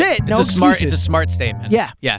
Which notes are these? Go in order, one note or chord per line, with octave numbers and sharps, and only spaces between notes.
A#2 D3 G#3
F#2 G3
F2
F2
G2 A#2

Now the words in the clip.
is it. No it's a smart. excuses. It's a smart statement. Yeah, Yeah.